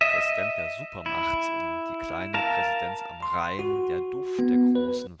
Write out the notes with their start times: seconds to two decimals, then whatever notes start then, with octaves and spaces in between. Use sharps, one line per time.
0.01 D#5 E5
1.06 E4
2.34 A#4 F5 A5
3.23 C6
3.59 F#4
4.39 B3
4.75 B4